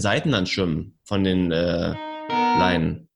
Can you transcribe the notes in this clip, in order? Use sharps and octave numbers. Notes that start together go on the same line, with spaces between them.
D#4
B3 A#4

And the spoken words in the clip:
Seiten dann schwimmen von den äh, Leinen,